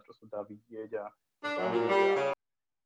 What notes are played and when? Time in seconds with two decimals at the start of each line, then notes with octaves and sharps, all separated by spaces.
1.43 D4
1.58 F#2
1.71 A#2
1.89 G3
2.16 C#3